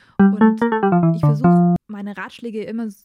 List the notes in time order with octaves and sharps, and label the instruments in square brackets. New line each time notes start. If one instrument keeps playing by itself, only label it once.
[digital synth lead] G3
A3
A#3
A3
G3
F3
E3
D3
F3